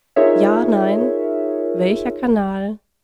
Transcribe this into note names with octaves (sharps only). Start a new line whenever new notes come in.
D#4 F4 G#4 A#4 C#5 E5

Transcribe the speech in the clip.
ja, nein, welcher Kanal,